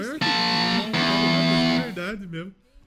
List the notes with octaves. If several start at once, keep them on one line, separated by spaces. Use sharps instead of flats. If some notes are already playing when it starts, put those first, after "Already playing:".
A#3 A5
E2